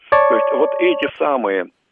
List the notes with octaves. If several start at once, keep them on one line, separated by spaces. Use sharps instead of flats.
C#5 D5 A5 C#6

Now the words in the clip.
То есть вот эти самые